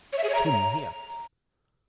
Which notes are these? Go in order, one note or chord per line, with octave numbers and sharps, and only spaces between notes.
C#5
E5
G#4
C#5
A#5